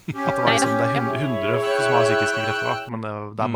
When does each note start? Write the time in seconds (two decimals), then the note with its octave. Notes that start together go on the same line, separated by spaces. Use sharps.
0.14 C#4 G4
1.01 E4 G#4 C#5
1.63 G5 E6 F#6